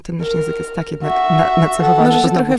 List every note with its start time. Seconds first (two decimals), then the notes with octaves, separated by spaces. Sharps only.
0.22 A#4
1.03 F#4 E5
1.82 A4 F#5